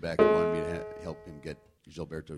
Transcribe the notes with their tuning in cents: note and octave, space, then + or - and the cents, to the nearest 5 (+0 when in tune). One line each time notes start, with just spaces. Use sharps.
G#3 +40